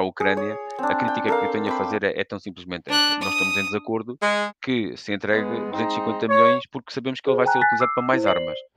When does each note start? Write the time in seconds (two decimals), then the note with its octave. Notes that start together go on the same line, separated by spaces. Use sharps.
0.20 G#4
0.37 C#5
0.79 C4 D4
1.08 G5
1.28 A4 A#4 F5
1.66 C4 G5 B5
2.89 D4 F#6
3.22 D#6
4.21 G#3
5.34 G#3 B3
5.73 G#3 C4 D#4
6.29 C#5
7.27 G#4 C5
7.46 G5 G#5 A#5 F#6
7.61 G#5 F#6 A6 B6
7.80 D6 E6 C7
8.11 E4 C5
8.24 C5 D5 C7 F#7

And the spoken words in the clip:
a Ucrânia, a crítica que eu tenho a fazer é, é, tão simplesmente esta. Nós estamos em desacordo que se entregue 250 milhões porque sabemos que ele vai ser utilizado para mais armas,